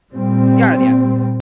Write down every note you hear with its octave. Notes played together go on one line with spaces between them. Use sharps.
A#2 G3 C4